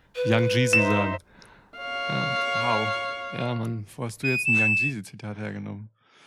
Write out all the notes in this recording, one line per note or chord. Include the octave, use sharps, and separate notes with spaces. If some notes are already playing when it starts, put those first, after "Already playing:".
B4
D#4 C5 E5 E7
C#5 F5
D#7
E7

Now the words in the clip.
Young Jeezy sagen. Ja, Wow. ja, Mann. Wo hast du jetzt ein Young Jeezy Zitat hergenommen?